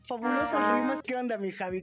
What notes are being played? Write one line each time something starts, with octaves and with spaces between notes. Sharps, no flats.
A#3 D4
G#3 D#4